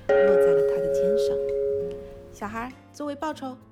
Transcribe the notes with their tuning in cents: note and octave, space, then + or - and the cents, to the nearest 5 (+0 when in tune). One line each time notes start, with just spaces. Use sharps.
G#4 +0 C#5 +0